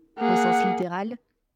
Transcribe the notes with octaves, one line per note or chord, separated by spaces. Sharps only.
A#3 G#4 F#5